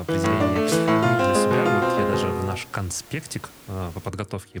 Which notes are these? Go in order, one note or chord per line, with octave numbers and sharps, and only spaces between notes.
E3
A2
D4
A3
E3
A2
F4
C4
G#3
B2
F4
C4
G#3
B2